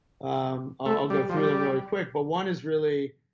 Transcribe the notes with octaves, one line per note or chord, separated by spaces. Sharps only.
A3
G3
F3
G3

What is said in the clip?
um, I'll, I'll, go through them really quick, but one is really